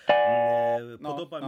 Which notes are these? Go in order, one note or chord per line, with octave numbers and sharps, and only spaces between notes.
D5 F#5 G#5